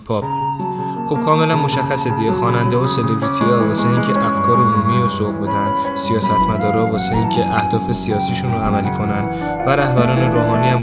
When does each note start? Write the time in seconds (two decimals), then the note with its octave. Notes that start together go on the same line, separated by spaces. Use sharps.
0.22 C#3 A#5
0.41 C#3
0.59 F#3 A5
0.78 C#3
0.96 A#3
1.15 A#3
1.34 A#3
1.53 C#3
1.72 C#3
1.90 C#3
2.09 C#3
2.28 F#3
2.47 C#3 B5
2.65 F#3
2.84 C#3 D#6
3.03 C#3
3.22 C#4 D6
3.40 G#3 C#6
3.59 E3 D6
3.78 G#3 C#6
3.92 D6
3.97 G#3
4.05 C#6
4.16 C#4
4.35 G2
4.53 G#3
4.72 G2
4.91 G2
5.10 G2
5.28 E3
5.47 C#4 B5
5.66 C#4
5.85 C#4 B5
6.03 G2
6.22 F#2 B5
6.40 E3
6.54 E5
6.60 E3 F5
6.78 F#2
6.93 F5
6.97 F#2 F#5
7.14 E3 A#5
7.24 A5
7.35 F#2 G#5
7.54 F#2
7.72 F#2
7.91 F#2
8.10 C#3 G5
8.28 F#2
8.47 F#2 G5
8.67 F#2
8.73 G5
8.85 C#3 F#5
9.03 E3
9.22 E3
9.41 D4
9.60 F4
9.79 D4
9.97 A3 A5
10.16 E3
10.35 D4
10.54 A3